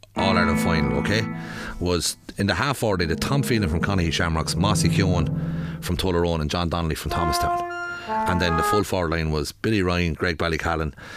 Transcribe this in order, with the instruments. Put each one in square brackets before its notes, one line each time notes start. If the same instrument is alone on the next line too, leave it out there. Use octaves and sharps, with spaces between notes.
[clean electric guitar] A2 E3 B3
[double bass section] D2 G#3 A#3
F1 D#2 G#2 D3 E3 C4
[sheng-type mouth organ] F4
F6
A3
G#4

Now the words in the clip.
All Ireland final, okay, was in the half order the Tom Phelan from Conahy Shamrocks, Mossy Keown from Tullaroan, and John Donnelly from Thomastown. And then the full forward line was Billy Ryan, Graigue-Ballycallan,